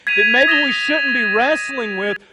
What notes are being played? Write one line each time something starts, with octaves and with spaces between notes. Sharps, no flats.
G#6 B6 D#7 F7
D#6 A#6 E7 F7 G7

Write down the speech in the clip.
that maybe we shouldn't be wrestling with